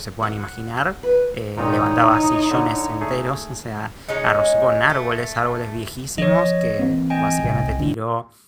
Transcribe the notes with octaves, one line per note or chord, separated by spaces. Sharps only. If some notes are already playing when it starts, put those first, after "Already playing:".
F#5
B4
A#2 D#3 D#4 E4 C#5 A#5
D3
A3 G#4
G#3 C#4 D#4
A3
F3 C#5 D#5
E3 A#3 C4
D#5 G5 G#5
A1 G2 C3
C2
D#1 D3 D4